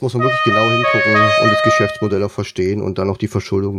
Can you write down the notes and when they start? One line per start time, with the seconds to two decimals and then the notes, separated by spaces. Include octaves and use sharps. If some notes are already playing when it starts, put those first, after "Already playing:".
0.20 D#5
0.51 D#5
0.83 C#5
1.14 D#5
1.46 D#5